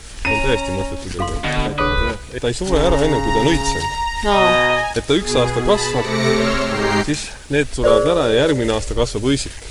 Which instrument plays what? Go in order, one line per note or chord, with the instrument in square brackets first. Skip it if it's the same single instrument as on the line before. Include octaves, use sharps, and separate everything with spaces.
[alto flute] C#4 [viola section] A#5 [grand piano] D#7
[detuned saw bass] F#1 [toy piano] A4 F5 C6
[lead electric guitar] B2 [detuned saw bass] D3
[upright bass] D#1 C2 [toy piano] G#4 C#5 D#6 [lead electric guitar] B4
[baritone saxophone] C#3 [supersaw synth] A#5
[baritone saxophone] B2 [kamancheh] D#5 [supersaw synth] G#5
[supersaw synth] B2 G#4
A5 B5
C3 A3 D6 A#6 C#7
C#5 C6 E6 F6
G#2 G#3 G4 G5 A#5 C7
[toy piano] G#4 A#4 C5 D5